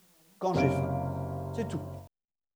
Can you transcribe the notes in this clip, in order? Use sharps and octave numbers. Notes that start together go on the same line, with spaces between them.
F#1 C3 C#4 F5 D7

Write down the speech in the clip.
quand j'ai faim. C'est tout. Vous